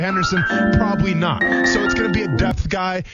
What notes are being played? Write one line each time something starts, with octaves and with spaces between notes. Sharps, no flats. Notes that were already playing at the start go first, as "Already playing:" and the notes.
E6
F6
G6
A2 G3 D4 F4 A6
F3 C4 F4 A#6
A6
A#6
A6
F6
C3 E3 A#3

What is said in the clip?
Henderson, probably not. So it's going to be a depth guy.